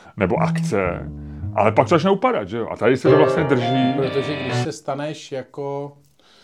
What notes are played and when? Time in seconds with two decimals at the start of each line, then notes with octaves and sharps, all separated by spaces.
0.36 E3
0.85 D2
1.43 G#2
3.05 C3 D#3 C#4 G4 C5
3.37 A#4
3.62 F5
4.02 F#2 D5
4.50 B2 D5 F#5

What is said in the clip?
nebo akce, ale pak to začne upadat, že jo, a tady se to vlastně drží. Protože když se staneš jako